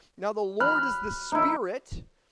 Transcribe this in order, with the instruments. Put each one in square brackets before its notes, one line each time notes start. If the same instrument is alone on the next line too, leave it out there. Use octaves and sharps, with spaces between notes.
[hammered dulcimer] B5 [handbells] F6 F#6
[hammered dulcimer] D#4 E4